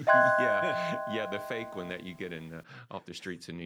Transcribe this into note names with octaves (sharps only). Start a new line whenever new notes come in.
D#5 E5 G5 C6 F#6 G#6